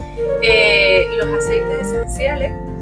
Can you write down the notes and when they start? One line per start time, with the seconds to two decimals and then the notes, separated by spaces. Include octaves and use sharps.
0.17 A#4
0.28 C#5
0.38 A#4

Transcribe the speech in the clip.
eh, los aceites esenciales,